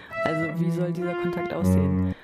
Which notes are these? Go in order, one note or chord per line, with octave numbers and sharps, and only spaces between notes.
E5
E3
F4
F#2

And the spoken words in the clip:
Also wie soll dieser Kontakt aussehen?